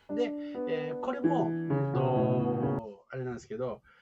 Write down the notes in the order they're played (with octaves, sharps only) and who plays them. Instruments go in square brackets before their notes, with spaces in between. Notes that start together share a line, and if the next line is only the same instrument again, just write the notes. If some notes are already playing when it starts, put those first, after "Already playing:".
[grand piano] D4
B3
E3
C#3
B2
A2
B2
C#3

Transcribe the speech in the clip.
で、えー、これも、うんと、あれなんですけど、